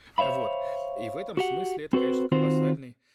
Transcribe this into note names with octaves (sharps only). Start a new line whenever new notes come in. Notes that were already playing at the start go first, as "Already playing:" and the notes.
C5 C#5 E5 F5 B5
F#4 G4 F#5
C4 F#4 A4 B4 C5
D#3 C4 F4 F#4 C5